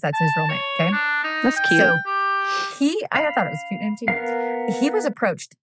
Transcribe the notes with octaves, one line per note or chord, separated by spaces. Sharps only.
A5
C#5
D4
D#4
G5
G4
F5 B5
B3 A#4 F5